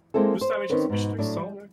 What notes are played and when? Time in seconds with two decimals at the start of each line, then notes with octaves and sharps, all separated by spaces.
0.14 G#3 A#3 C4 E4 A4
0.41 C5
0.70 D#3 C4 C#4 A#4 B4
0.89 G#2 B2
1.18 A2 F#3 D4
1.36 G3